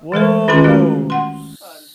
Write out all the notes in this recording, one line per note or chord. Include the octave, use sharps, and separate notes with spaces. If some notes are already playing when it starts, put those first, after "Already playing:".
E3 G#3 A#4 C5
D#3 C#4 F4 A4 C6
G#3 A3 C#4 F#4 A#4
F#5 C6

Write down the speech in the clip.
Uou!